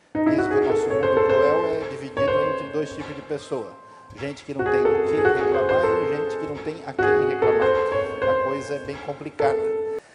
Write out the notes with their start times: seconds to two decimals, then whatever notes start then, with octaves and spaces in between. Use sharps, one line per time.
0.15 D#4
0.26 E4
0.38 F#4
0.51 G#4
0.70 A4
0.90 C#5
1.03 C5
1.17 A4
1.30 C5
2.17 C#5
2.28 C5
4.59 F#4
4.66 G#4
4.85 A4
5.18 G#4
5.25 F#4
5.39 G#4
5.54 C5
5.69 C5
5.83 A4
6.99 F#4
7.02 G#4
7.42 A4
7.62 C5
7.92 C#5
8.22 C5
9.40 A4